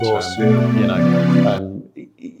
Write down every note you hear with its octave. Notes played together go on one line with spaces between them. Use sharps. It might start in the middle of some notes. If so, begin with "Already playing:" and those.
Already playing: F#5
B2 A3 D5
C#3 F3 B3 D5